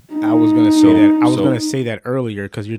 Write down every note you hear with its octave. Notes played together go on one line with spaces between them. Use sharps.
D#4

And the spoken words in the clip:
I was gonna say So- that I was so- gonna say that earlier because you're